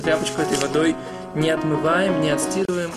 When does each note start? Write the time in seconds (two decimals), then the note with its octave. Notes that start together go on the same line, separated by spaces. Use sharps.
0.04 C3 G#4
0.38 F#3 F#4
0.72 C3
1.06 F#3
1.40 C3 F4
1.57 D#4
1.74 F#3 D#4
1.92 C#4
2.08 C3 C#4
2.32 D#4
2.42 F#3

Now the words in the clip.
тряпочку этой водой не отмываем, не отстирываем,